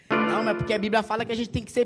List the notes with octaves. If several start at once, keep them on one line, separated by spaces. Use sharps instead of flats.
A3 D4 F4 B4 D5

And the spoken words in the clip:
Não, mas porque a Bíblia fala que a gente tem que ser